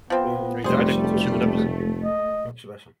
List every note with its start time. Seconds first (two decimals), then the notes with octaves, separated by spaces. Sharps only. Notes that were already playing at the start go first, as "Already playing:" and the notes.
0.10 F3 B3 C4
0.64 F1 G3 A3 G#4 C5
2.03 D#5